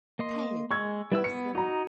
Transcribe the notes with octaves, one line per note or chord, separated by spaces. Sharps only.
A#3 D#5 C6
G#3 C#6 E6 G#6
G3 E4 B4 E6
B3 C#7
D#4 F#4 A#5